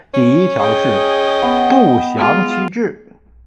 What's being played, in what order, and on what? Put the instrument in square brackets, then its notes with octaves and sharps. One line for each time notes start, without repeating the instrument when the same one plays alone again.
[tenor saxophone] C#4
[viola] G#4 [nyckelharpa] D#5 G5
[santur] B3
[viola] G#3 F4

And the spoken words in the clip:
第一条是不降其志，